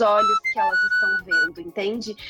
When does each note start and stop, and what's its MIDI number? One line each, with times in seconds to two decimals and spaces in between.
0.17 0.37 88
0.45 0.52 96
0.56 0.71 81
0.72 0.89 90
0.90 1.17 90
1.31 1.43 90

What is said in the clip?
olhos que elas estão vendo, entende?